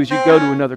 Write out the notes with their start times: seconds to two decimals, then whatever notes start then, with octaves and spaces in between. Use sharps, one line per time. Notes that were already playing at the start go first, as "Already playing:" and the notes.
0.11 C4
0.29 C#4